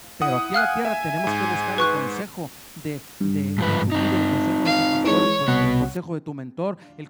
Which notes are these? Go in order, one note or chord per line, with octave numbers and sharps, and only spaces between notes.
E4 F#5 D#6
F5 G#5 F6 F#6
E5 G#5
G#2
B4 C#6 F#6
G2
G#2 F3 B4
C4 D#4
F5
E3 G#3 C#5
C2 B3 F#4 F#5